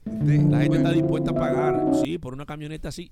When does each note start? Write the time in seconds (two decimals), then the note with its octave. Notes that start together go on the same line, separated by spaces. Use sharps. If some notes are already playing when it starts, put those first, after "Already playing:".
0.06 A3
0.21 D3
0.38 F3
0.63 E4
0.76 C4
0.90 E4
1.03 F4
1.24 B3
1.36 E5
1.52 F#4
1.75 D#4
1.87 C#4